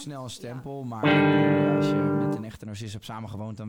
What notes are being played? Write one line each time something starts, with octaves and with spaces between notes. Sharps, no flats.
D3 D#3 G3